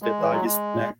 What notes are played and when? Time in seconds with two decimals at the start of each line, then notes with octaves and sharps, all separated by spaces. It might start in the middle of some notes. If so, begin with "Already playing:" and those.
0.02 G#3
0.20 E3
0.32 F#3
0.45 G#3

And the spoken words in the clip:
detalhes, né?